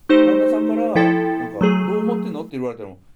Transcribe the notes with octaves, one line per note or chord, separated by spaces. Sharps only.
A3 D#4 G4 C5
F3 E4 A4 G5 A6
F#3 A3 G#4